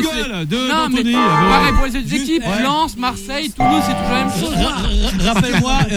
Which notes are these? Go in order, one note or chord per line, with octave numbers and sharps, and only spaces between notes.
G#2 A4 A#4 C5 A5 D6 C7
C#2 G2 D4 G4 F#5
A3 A#3 F5